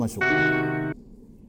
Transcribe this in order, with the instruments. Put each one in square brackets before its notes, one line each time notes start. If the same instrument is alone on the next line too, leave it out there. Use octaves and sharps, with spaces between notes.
[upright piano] C3 [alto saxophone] F#4
[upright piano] D#3
C3